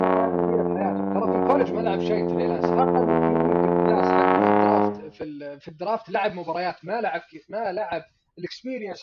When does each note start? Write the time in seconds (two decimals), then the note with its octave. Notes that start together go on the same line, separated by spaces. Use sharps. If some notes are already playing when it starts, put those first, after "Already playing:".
Already playing: F#2
0.31 F2
0.77 G2
1.23 F#2
1.68 F2
2.58 F2
3.04 E2
3.48 F2
3.94 F#2
4.39 G#2